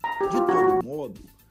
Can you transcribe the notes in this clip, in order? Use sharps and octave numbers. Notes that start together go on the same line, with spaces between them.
A#5
G4
F4
F#4
F#4